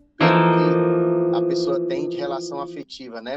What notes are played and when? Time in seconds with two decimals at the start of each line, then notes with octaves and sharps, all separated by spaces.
0.20 E3 F3 A#3 D#4 A4